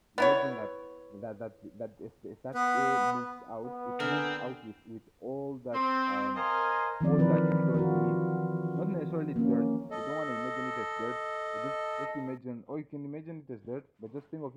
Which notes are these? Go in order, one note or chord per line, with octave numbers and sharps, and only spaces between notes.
B3 E4 C#5
B3 B4
B3
D3 C4 A#4 E5 G#5
C4
A#4 C5 D#5 F5 G#5
D#3 F3 C4 D5
E3 A#4 B4
F4 F#4 A#4
A#3 C#4
A4 D#5